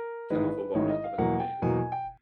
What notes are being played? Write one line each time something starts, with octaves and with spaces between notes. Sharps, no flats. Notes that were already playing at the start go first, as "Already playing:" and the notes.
Already playing: A#4
A1 G#2 D#3 G#3 B4
A1 G#2 D#3 G#3 C#5
D#5
F5
E2 B2 F#3 A#3 F#5
G5
E2 B2 F#3 A#3 G#5
G#5
G5